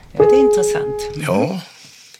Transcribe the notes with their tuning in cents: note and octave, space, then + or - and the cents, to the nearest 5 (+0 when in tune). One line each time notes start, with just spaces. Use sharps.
G#4 +15